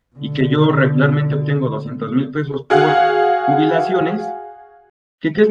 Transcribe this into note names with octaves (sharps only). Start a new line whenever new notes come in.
B2 D3
F#4 G#4 F5 F#5 F#6